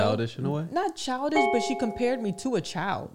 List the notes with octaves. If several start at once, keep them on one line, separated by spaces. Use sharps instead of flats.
G4 G#4 F5 G#5 C#7 G7